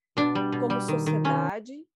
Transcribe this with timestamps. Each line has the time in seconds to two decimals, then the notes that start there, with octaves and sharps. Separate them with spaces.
0.17 B2 D4
0.35 G3
0.52 B2
0.70 G3
0.88 D#3
1.06 D#3
1.24 C3 C#4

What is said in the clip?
como sociedade,